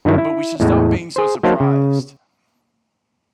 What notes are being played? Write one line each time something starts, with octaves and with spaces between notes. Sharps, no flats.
G2 D#3 F#3 E4
E4
E2 A2 G#3
G#4 C5
F#3 A#3 D#4 C5 F5 A5
C#3